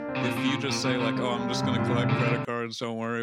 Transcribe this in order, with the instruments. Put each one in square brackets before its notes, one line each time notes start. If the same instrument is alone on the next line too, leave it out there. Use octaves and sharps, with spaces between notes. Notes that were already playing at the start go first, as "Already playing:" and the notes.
Already playing: [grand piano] A#3 D4
C4
[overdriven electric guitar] C3
A#2
C3
A#2
[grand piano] C4
[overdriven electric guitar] A#2 [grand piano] A#3
[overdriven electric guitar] C3 [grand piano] A#3
[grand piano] C4
[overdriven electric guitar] C3
[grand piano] G#3
G3
G3
C3
G#2
A#2
C3
A#2
[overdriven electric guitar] A#2 [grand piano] D3
[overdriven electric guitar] C3